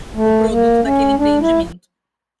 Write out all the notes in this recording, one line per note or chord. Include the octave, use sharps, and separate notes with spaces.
A3
A#3
C#4
D4
E4